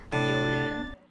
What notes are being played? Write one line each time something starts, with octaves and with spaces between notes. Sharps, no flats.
A2 C3 D4 A6